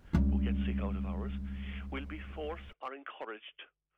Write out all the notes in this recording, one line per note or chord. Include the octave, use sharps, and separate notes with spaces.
C#2 G3